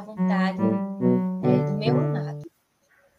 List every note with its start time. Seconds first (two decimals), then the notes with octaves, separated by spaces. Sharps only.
0.17 F#3
0.59 A2 G3
1.01 B2 F#3
1.43 B2 D3
1.86 B2 D3